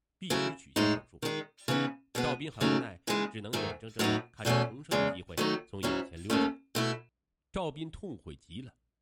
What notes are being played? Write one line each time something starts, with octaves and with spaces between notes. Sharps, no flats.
C#3 F#3 A3 E4
A2 G#3 D#4
D#3 G#3 D#4
C#3 E3 B3 D#4
B2 G#3 B3
D#2 C#3 F#3 A3 D#4
C#3 E3 G#3 D#4
G#2 D#3 A3
A2 F#3 B3 D#4
E2 B2 A3 C#4
E2 C#3 G#3
D#3 F#3 A3 D#4
G#2 F#3 C#4 E4
D#2 D#3 A3 C#4
B2 A3 E4